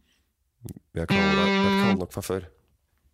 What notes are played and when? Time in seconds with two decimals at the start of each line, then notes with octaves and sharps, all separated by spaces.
1.11 G3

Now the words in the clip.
Vi har vært kalde nok fra før.